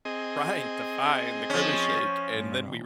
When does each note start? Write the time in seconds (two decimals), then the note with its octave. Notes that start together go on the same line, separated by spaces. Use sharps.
0.05 C4 G#4 D#5
1.50 F3 C#4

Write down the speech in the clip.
trying to find the Grimace shake, and I then we know.